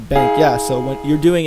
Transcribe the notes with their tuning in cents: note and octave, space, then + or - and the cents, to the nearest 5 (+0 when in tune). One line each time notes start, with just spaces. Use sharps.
E4 -45 G#4 +0 F5 +0